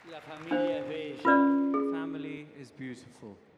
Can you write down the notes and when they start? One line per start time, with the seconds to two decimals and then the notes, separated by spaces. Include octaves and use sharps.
0.51 D4 C5
1.25 C#4 F4 B4 D5
1.74 G#4